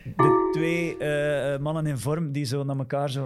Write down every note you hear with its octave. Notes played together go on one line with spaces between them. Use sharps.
D#4 E4 F#4 G#4 F5